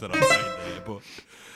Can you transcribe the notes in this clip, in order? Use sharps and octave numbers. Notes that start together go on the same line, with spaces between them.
D#4
C5
E5